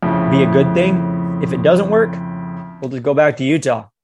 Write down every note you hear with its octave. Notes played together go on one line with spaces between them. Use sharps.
F2 A2 C#3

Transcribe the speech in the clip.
be a good thing. If it doesn't work, we'll just go back to Utah.